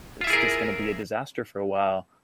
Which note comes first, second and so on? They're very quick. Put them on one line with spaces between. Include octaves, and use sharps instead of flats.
F4 E5 E4 G#4 A#4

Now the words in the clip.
It's just going to be a disaster for a while.